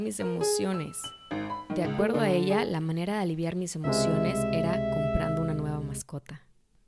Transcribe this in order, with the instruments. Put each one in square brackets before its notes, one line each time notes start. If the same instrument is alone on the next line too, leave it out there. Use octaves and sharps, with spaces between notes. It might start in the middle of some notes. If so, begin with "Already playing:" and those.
[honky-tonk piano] A#4
G#4
E6
F#7
G#1
B5
D#3
C#2
A3
D3
G#4
[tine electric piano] C#2 C3 G#3 [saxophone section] E5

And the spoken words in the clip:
mis emociones. De acuerdo a ella, la manera de aliviar mis emociones era comprando una nueva mascota.